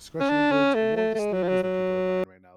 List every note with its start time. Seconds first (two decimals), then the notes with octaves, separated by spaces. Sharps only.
0.20 C#4
0.30 D4
0.52 C#4
0.75 A3
0.96 A3
1.15 A3
1.19 G#3
1.33 F#3
1.43 F3
1.48 F#3
1.64 F#3